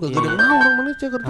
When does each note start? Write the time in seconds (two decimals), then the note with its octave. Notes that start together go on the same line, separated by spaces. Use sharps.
0.17 C#6
0.28 F#6
0.39 G6
0.50 A5
0.61 G6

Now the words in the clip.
kagak Iya, ada yang iya. mau orang Malaysia kerja